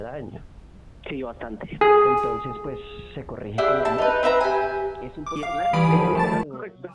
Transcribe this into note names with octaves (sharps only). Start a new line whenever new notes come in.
G#4
D4 E4 G4 G#4
A5
D#4 B4
C4 B4 E5 A#5
G4 G#5
D6
F5
E3 G3 G#5 B5 D#6 D7
D3 D#3 F3
A3 A5 A6